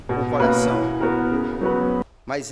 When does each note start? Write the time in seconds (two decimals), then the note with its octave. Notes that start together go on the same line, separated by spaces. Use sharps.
0.09 B2
0.39 A#3 C#4 F#4 B4
0.70 E3
1.01 B3 F#4 A#4
1.31 C#3
1.61 F#3 B3 F#4 B4